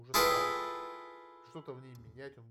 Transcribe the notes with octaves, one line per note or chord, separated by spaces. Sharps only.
E4 F4 G#4 A4 B4 G5